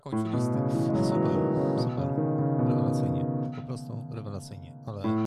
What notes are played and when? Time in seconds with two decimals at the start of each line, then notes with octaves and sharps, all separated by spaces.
0.12 A2
0.33 B2
0.54 C#3
0.74 E3
0.89 G#3
0.94 F#3
1.12 F#3
1.16 E3
1.30 E3
1.35 D#3
1.52 D#3
1.57 C#3
1.77 B2
1.98 C#3
2.17 D#3
2.38 C#3
2.59 B2
5.04 A2